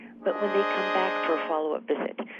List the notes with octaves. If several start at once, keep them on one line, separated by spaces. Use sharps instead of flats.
D4 G#4 C5 D#5